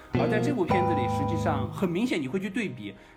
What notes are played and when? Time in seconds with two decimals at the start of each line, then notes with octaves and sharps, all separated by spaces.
0.15 B2 F3 A#3
0.69 D#2 G#2 B4 G5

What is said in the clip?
而在这部片子里，实际上很明显你会去对比，